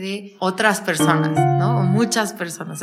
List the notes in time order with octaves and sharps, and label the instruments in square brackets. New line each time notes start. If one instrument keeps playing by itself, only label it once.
[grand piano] D#3 D4 G7
[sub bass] C#3 [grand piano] F4 F#5